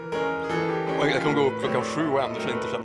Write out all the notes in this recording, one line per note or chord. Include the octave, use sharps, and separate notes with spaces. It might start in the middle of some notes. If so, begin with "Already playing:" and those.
Already playing: E3 A#4
G#3 C#4 A#4
G#4
E3 A4
G4
G#3 C#4 G4
F4
A2 A#4
B4
F#3 A3 C4 C#5
D5
A2 E5
D#5
A4
F#3 A3 C4 A#4
B4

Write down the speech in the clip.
och sådär. Jag kan gå upp klockan sju och ändå inte känna